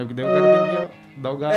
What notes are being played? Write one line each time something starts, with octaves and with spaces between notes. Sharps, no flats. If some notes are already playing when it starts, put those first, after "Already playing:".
F#3 D#5